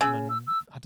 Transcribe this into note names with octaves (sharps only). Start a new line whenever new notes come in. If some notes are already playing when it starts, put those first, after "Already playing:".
C#3 E6
E6
E6